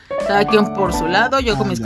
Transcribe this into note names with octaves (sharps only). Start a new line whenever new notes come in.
C#5
D5
E5
D3 F#5
A3 D6
A3
D3 B5
B5
B3 A5
D3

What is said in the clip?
cada quien por su lado, yo con mis ya.